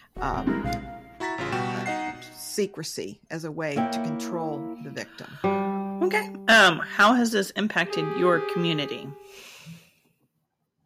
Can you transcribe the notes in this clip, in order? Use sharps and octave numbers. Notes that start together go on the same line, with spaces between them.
D#1 F#4
E1 C4
E3 G3 G#3 E4 A#4
A#1 C3 F5
E4 F#4 A#5 A6 B6
A1 C#3 F4
B2 G3 F#4 G5 E7
D#4 D#5 F#5 C7
A#3 E4 C#5 G5
G3
G4 G#4